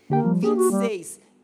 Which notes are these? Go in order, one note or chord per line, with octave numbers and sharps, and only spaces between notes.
D3 A#3 G4 G5
F3 G3
A#3 G4 G#4
F#4
G3